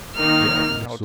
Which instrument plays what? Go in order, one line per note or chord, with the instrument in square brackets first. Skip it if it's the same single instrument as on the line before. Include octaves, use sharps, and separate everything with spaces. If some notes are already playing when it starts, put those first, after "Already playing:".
[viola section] D#3 A#3 D#4 [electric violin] F6